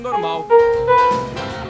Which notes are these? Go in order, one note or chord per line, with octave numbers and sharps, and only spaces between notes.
G#4
A#4
B4